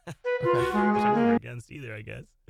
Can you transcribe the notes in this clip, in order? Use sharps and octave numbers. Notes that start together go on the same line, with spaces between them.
B4
F4
F#4
G#3
G#4
A#3